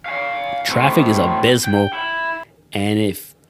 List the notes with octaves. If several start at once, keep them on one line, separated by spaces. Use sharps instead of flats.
F5 G#5
A2 C4
G5
E4